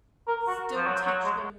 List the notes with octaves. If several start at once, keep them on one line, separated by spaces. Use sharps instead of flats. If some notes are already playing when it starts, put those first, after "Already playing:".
A#4
F#4
F3
F#3
F#3
G#3